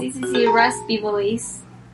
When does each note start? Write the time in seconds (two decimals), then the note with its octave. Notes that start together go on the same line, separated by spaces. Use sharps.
0.23 F#4
0.35 G#4
0.46 A#5
0.58 A5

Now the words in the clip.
sí, sí, sí, raspy voice.